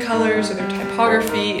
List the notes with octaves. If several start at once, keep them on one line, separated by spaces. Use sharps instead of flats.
G#2 A#4
G3
G3
G3
G#2 G#4 C5
G#2 A#4